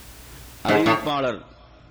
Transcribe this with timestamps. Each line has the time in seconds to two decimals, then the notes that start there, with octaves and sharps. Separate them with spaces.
0.68 G#2
0.86 A2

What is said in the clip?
அறிவிப்பாளர்